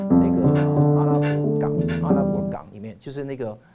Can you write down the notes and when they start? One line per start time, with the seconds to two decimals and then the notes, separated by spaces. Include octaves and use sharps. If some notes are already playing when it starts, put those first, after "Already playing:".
Already playing: G3
0.10 F2
0.44 D3
0.77 D3
1.10 D4
1.44 A3
1.76 E2
2.10 G3